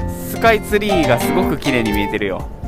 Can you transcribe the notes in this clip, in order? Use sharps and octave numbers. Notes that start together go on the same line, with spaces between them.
F4
D#5 E5 G5
B2 G#3 D4 A#5
G3 A#3 B3 F4
D4 D#4 F#4 G4
A4